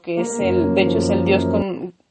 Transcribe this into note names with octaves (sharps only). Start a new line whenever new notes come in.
A#3
F#2
F#2
F3
A#3
F#2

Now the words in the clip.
que es el, de hecho es el dios con